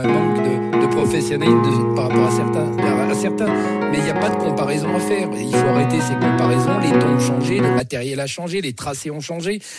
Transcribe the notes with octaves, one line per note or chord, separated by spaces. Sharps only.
A#2 G#3 F#5
E5
A#2 G#3 F#5
A#2 G#3
A#2 G#3 F#5
G#2 F#3
G#2 F#3 E5
C#5
A#4
G#4
G#2 F#3
G#2 F#3
B2 F#3 B3
B3
D#4
B2 F#3 E4
F#4
C#4
B2 F#3 B3
B2 F#3